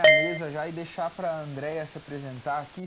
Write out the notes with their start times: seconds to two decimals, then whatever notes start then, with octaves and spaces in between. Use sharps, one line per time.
0.04 D#5 C7